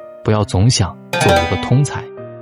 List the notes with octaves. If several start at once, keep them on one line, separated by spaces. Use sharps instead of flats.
F3
D#3
G3
B3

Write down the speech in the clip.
不要总想做一个通才。